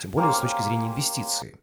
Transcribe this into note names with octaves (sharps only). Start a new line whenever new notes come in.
A#3 C#4 G4 C5